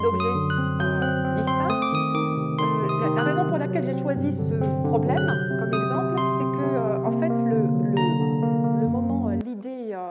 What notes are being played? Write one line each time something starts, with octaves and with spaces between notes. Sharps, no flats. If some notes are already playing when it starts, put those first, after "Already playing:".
Already playing: F#2 C6
F#3
D#6
D3
F#6
C4
F#3 G6
C4 F#6
C4
C4 C6
A3 D#6
D6
D#3 D#6
D#3 D6
C3
D#3 C6
C3
D#6
D#3
F#6
C3
F#3
F#3
C4
G2
D3
C4
D3
F#3
F#6
C3 G6
C3
C3 D#6
C3
C3 C6
C4
C3
C3
A#3
A#3
D3
F#3
D3 A#5
D3
A#3
A#3
F#2
F#2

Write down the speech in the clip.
d'objets euh, distincts, euh, la, raison pour laquelle j'ai choisi ce problème comme exemple, c'est que euh, en fait le, le, moment, l'idée,